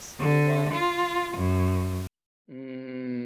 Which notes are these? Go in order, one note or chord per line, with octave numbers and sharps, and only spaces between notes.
D3
F4
F#2